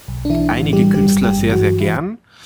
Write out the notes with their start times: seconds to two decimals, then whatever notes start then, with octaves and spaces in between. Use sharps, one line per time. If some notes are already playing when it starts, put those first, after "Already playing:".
0.08 B1
0.25 D4
0.30 E3 E4
0.52 A2 E3
0.73 G3 G4
0.94 G1 G3 G4
1.23 G3 G4
1.38 G2 E3
1.52 F#3 F#4
1.80 E3 E4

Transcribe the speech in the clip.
einige Künstler sehr, sehr gern.